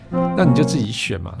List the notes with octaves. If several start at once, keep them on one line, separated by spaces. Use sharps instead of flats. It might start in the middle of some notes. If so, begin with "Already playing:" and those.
F3 C4
C3 F#3 A#3 C#4